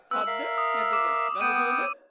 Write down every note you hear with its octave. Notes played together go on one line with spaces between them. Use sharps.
A#3 C4 B4 E6
A#4 E5 F5
D#6
D6
B3 F#5 G5 D#7